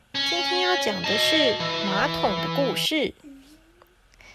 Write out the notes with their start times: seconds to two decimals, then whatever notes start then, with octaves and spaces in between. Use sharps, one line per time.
0.15 C#4
1.04 D#5 A5
1.60 E3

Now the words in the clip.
今天要讲的是马桶的故事。